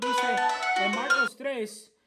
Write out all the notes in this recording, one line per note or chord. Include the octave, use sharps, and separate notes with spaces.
B4
B3
A5
E5
F#5
F#4
C5
F6